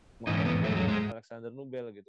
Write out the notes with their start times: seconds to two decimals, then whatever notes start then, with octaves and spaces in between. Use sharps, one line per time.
0.27 G#2 E3 D#4
0.37 C#4
0.45 B3
0.64 G#2 F#3 A3
0.75 F#3
0.88 G#3